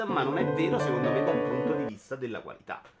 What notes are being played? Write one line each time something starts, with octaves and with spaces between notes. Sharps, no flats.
D3 C5
C5
D3 B4
C5
D3
C5 D5
D3 C#5 D#5
B4 C#5
D3
B4
D3
C5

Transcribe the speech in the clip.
ma non è vero secondo me dal punto di vista della qualità.